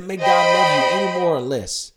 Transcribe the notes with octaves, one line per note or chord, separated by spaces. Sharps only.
C5 D#5 G5 B5